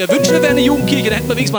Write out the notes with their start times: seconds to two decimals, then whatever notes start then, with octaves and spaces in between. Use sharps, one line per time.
0.09 C#5
0.19 B2 F#3
0.29 B4
0.49 B1
0.80 B2 F#3
1.10 D#2
1.39 C#3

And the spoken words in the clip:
ja wünschen, wir wären eine Jugendkirche, da hätten wir wenigstens mal